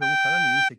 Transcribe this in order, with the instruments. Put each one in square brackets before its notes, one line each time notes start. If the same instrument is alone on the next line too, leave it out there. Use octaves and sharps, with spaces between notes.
[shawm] G5